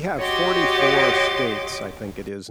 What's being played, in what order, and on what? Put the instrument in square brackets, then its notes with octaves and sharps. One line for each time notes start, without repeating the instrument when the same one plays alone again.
[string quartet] F#4 G4 C#5 D#5 C6 D6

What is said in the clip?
have 44 states, I think it is